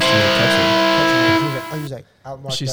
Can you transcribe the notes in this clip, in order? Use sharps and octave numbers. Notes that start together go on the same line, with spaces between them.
E4 C5